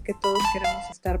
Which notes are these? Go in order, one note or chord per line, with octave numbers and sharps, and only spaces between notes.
B5
B5
A5
F5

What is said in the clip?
que todos queremos estar